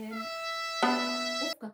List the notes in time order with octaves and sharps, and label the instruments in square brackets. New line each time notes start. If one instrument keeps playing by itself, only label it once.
[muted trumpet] E5
[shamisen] B3 D4